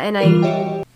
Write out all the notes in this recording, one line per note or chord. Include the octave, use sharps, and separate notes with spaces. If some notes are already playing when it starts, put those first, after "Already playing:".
E3 G3 F4 A#4
F#4 G4 C#5 D#5 E5 G5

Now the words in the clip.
and I